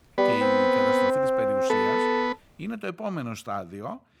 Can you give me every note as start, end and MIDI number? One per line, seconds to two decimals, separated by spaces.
0.18 0.32 55
0.18 1.10 59
0.18 1.10 71
0.41 1.68 60
1.70 2.32 59
1.70 2.31 69
1.70 2.32 71